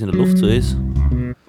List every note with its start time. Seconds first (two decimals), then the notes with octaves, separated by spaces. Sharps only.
0.13 F#3
0.47 G#1
0.61 C2
0.96 C#2
1.11 B2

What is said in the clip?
in der Luft so ist.